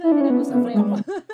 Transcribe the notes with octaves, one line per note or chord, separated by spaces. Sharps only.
E4
D4
C#4
B3
B3
G#3